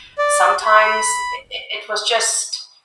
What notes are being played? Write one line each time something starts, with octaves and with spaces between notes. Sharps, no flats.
D5
B5